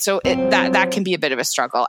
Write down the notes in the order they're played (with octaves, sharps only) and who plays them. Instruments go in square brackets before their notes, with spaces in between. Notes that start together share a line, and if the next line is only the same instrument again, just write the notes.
[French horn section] F3 F#3 C5 [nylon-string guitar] C4